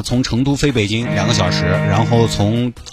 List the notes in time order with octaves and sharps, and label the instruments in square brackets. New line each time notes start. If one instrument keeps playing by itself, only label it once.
[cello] G#2 D#3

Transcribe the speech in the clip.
从成都飞北京两个小时，然后从